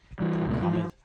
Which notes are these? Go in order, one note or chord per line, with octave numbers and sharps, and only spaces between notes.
E3 G3
C#2 B2 A3
E3 F3